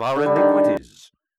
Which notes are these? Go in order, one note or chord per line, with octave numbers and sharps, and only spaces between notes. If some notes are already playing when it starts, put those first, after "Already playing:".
D3
G3
D#3